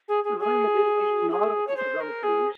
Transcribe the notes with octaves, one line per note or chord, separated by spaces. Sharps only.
G#4
G#4
G#4
G#4
C#5
C5
A#4
G#4